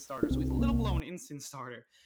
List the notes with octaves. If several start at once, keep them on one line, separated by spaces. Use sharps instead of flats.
D4
C2 C4
A#3
C2